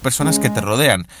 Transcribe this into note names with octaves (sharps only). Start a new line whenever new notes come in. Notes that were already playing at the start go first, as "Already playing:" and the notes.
C#3 G#3